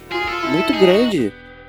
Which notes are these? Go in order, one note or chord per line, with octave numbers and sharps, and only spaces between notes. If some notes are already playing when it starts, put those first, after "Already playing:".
F4 G#4
A4
E4
D#4 G#4
F#4